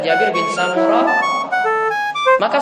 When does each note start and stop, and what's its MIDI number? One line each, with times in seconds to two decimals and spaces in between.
0.09 0.28 78
0.34 0.53 85
0.57 0.72 89
0.76 1.05 64
1.07 1.20 81
1.22 1.42 85
1.52 1.65 78
1.65 1.88 69
1.90 2.10 80
2.15 2.26 86
2.26 2.34 72